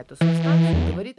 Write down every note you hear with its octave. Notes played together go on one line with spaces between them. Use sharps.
E3
E2